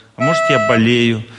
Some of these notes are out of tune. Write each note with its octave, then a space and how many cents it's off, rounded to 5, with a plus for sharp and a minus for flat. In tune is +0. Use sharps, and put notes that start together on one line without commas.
E5 -15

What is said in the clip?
А может, я болею.